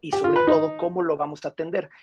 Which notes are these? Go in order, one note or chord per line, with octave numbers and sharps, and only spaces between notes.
G4
F4
B4
D#4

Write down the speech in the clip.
y sobre todo cómo lo vamos a atender.